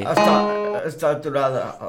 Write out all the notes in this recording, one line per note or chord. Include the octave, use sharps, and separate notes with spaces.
G#3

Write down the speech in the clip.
està, està aturada.